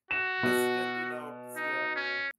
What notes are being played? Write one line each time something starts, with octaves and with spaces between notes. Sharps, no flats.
F#4 E7
B2
D#4
C#4